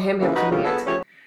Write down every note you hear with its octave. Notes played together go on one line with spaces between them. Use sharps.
C#3 E3 F3 A#3 E4
D#4 F#4 B4 D#5
D2 A#2 C#3 G3 F4
B3 G#4 A4
F3 A3 C#4 G4 C#5